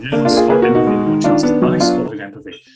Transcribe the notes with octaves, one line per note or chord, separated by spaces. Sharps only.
A#3 D4
D4 F4
A#3
F4 G#4
A#3 G#4 B4
F#4 A#4
B2
D#4 F#4
G#3
D#3
D#3 D4 F4
B3 D4
F#3 D#4
B3 D4 F4